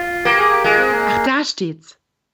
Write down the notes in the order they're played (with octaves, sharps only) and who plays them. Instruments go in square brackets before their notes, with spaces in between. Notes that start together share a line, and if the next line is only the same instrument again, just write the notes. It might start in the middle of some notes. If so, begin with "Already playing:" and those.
Already playing: [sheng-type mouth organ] F4
[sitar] A#3 [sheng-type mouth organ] G4
[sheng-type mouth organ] G#4
G4
[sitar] G#3 [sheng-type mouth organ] F4
[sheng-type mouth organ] C4
A#3